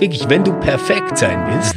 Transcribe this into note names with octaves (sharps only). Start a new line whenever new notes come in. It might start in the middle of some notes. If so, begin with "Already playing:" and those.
Already playing: D3
C#3 E4
D3
F#3
E3
F#4
C#3 E4
B2
A2
G#2